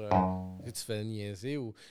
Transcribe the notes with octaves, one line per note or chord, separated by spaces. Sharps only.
F#2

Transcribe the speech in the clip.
euh, est-ce que tu faisais niaiser ou.